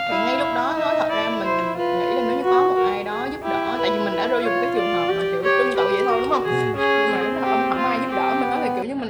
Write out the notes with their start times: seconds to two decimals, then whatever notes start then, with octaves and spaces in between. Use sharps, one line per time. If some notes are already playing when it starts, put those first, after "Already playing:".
Already playing: F5
0.10 E4
0.77 D#4 E5
1.10 E4 D5
1.44 C5
1.77 F4 B4
2.44 F#4
2.77 A#4
3.10 G#4
3.43 E4 G4
3.77 B4
4.10 B4
4.43 F4 C#5
4.76 D5
5.09 G4
5.43 G4 C#5
5.76 G4 B4
6.09 F#4 A#4
6.43 G#4
6.76 C#4 G#4
7.09 C4
7.43 G4
7.76 F4
8.09 G4
8.43 B3